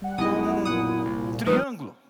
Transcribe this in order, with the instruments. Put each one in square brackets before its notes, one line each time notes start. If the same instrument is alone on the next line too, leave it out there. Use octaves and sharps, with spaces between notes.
[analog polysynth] G3 F#5
[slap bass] B1 F#2 [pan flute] E4 [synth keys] D#5 D#6
[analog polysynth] A#2 [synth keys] F#5 D#6
[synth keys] C2
[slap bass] D2 F3 [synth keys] D#3 G3 [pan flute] B4 [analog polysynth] D#6 F6